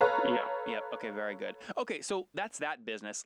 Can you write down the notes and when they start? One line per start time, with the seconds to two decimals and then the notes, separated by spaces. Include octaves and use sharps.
0.01 A4 B4 C#5 F5 A#5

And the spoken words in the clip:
yeah. Yep. Okay, very good. Okay, so that's that business.